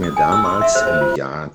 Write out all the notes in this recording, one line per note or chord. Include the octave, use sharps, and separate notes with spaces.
D#6
G#5
E6
C6
E5
C5
C5
F4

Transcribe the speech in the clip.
mir damals im Jahr